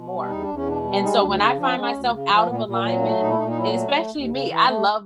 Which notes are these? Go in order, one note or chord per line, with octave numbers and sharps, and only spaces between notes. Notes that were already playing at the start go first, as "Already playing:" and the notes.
Already playing: B2
G3
E2 D#4
D4
E2
C#4
B2 D4
G3
G#3 D#4
D2 D4
C#3 D#4
F3 D4
C#4
C4
G#3
C#4
D2
C#3
F3
A#2 B3
A#2
A#3
F#3
A#3
A3
A#2 D#4
E4
A#2 D#4
D#4
F#3 E4
A3
A3
D#2
C#3
E3
A3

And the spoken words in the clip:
more. And so when I find myself out of alignment, especially me, I love